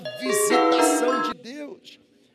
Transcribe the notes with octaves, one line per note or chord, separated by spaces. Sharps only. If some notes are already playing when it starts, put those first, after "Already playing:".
D#5
G4 G#4
E4 F#4 B4 F5 F#5 E6
D4 D#4 A#4 E5 A#5
C6 E6 G#6